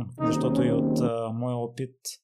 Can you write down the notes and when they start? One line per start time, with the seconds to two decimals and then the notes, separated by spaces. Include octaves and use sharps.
0.19 D#2 C#3 F#3 C4 D#4
0.51 C#4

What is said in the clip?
защото и от а, моя опит,